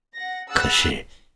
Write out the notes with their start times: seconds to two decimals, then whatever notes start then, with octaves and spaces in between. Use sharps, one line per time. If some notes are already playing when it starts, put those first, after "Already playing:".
0.14 F#5 A#6
0.50 G#4 F#5 B5 E6 F#6 A6